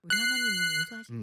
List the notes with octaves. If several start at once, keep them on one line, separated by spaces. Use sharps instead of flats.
F#6 C7